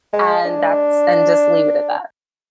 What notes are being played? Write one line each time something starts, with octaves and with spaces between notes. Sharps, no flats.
G#3
D4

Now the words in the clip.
and that's and just leave it at that.